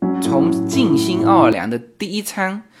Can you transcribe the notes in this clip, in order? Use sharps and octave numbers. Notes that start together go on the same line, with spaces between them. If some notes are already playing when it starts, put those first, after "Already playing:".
F#3 C#4
A2
A2
A2
A2
A2